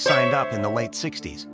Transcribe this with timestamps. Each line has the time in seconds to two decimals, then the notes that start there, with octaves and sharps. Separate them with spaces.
0.06 C5 C#5 E5